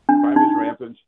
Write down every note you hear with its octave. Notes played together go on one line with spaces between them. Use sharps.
D4
D#4